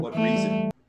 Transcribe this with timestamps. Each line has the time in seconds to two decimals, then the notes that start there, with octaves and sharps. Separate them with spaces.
0.15 E3 A3
0.36 G3